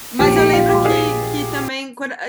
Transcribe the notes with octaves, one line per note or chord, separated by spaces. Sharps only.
A#1 A#2 F3 G4
G4
F4
G4
G#4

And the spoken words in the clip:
Mas eu lembro que, pobreza. que também, quando,